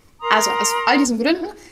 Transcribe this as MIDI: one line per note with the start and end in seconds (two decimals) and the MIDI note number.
0.21 1.04 70
0.21 1.04 82
0.21 1.04 84
0.21 1.04 87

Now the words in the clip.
Also aus all diesen Gründen